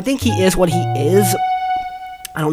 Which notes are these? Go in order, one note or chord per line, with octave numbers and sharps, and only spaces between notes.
F#2
G#2 G#5
A#2 F#5
F#5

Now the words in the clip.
think he is what he is. I don't